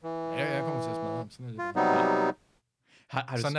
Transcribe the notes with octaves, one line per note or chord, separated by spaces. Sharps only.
E3
F4
C3 F#3 G3 B3 D#4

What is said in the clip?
jeg, jeg kommer til at smadre ham. Sådan er det bare. Ja. Har, har sådan du...